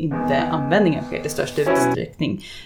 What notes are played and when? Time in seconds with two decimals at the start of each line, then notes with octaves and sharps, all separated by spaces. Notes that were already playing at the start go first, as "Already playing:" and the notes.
0.11 E2 D#3 G#3
1.66 F#3 C#4 E4 B4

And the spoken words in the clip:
inte användningen sker till största utsträckning.